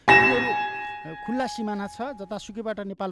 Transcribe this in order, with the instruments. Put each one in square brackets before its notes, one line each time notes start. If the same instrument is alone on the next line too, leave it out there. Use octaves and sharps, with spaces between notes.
[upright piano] G#5 A#6 E7